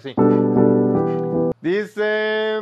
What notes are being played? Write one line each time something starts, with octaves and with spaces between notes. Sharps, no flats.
B2 G3 D4 A4
B2 G3 D4 A4
E3 B3 G4
E3 B3 G4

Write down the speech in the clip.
sí. Dice.